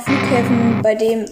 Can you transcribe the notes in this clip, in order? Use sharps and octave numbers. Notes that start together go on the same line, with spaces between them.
G#2 C3 G3